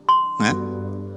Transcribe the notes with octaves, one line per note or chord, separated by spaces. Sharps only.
C6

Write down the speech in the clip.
né?